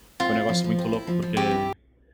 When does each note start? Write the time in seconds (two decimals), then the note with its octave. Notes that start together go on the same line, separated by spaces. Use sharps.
0.20 C4 F4
0.34 E4
0.49 F3
0.64 F3
0.79 C4
0.93 E4
1.07 F3
1.22 F3
1.37 C4 G4
1.51 E4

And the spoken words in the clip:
foi um negócio muito louco, porque